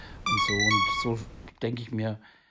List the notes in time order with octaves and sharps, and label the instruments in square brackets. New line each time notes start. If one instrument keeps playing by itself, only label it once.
[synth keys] D6
C#6
B6
B6
C#6